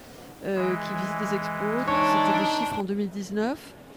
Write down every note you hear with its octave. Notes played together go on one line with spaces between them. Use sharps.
E3 G#3
D4 D#4 C#5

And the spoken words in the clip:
euh, qui visitent des expos. C'était des chiffres en 2019.